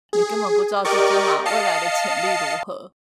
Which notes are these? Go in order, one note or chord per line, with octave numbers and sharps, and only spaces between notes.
G#4
G4 A#4 D5 D#5 C#6 D6
D#5 F5 A5 C7 C#7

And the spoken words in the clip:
你根本不知道这只马未来的潜力如何。